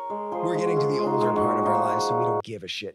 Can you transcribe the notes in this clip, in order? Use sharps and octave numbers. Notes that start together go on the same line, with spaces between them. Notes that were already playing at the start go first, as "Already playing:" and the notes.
Already playing: A#4 C#5
G#3
F3 G#4 C5
G#3
F#4
G#3 F4 G#4
G#3
D#4 F#4
G#3
D#4 F#4
A#2
F3 D#4 F#4
G#3
A#2